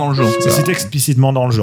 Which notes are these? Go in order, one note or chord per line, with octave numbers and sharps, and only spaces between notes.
F4 C#5